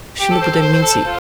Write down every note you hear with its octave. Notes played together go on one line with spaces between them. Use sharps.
G4
A4
C5
A4
C5
C5
A4
F4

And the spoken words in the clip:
și nu putem minți.